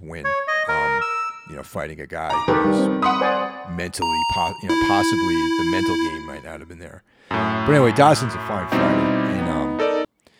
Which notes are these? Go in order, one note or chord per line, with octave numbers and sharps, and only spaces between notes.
C#5
D#5
A#4
E6
A#5 D6
D#3 G4 A4 B4
G3
C4
F#5 B5 C6 D#6
C5 D5 G#5
A#5
E4
F#2 A2
B2 G3 C4 D#4 E4 G4
B3 D#4
D#4 A4 A#4 D5